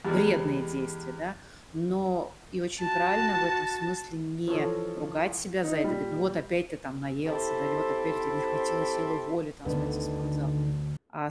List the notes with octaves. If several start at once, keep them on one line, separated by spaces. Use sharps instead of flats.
E2 G3 G#3
F#4 A5
E3 F3 C#4 A4
D#4
A#2 G3
C4 E4 G4 A4 C5
D2 D3 D#3 B3